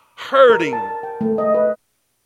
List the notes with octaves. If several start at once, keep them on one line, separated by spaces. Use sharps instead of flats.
A#4
A5
G5
A3
D#5
B4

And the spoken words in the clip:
hurting